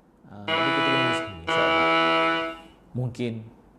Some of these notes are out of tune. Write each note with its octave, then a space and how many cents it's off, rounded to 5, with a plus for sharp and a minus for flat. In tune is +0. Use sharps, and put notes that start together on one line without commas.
E3 -5
E3 -10